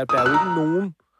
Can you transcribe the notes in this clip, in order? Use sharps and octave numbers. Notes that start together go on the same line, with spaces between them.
D#6
E6
F#6
A#5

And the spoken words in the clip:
at der er jo ikke nogen,